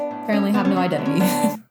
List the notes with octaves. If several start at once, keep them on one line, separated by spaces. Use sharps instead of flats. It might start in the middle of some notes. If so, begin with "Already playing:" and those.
Already playing: B3 D4
A2
A3 C#4
D3 B3
C#4
F#3 C#4
B3
D3
C#4
A2 B3 D4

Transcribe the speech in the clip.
apparently have no identity.